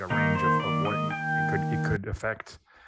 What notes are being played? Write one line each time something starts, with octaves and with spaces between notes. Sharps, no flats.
D#3 A#3 D#4
C5
D5
D#5
G5